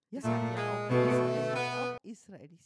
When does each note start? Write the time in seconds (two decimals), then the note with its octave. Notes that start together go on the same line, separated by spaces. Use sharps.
0.24 A#2 A3
0.57 G#3
0.90 B2 A3
1.55 B3